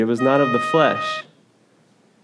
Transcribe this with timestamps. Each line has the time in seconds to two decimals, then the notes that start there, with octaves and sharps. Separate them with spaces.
0.19 D#5
0.94 D#5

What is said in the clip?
It was not of the flesh.